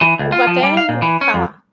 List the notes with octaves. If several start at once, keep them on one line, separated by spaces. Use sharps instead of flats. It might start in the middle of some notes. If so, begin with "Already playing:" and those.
E3
C#2
F4
F3
G3
F5
A#2
E3
C#4
F2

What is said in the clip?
eu, vou até falar.